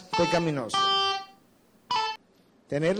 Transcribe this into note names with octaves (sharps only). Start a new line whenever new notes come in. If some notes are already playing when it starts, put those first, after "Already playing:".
A4
G4
B4
A4